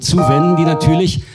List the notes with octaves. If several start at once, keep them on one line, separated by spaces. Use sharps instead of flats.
D#4 D#5 G5
D#4
A#3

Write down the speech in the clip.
zuwenden, die natürlich